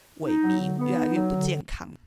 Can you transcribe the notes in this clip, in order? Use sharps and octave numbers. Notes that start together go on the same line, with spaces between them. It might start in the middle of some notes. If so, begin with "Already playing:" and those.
D#4
F#3
D3
B3
D#4
F#3
D3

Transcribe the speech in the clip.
萎靡，越来越不健康。